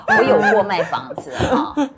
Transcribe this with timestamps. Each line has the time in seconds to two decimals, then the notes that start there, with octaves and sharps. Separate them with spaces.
0.09 A3
0.18 F4
0.27 G#3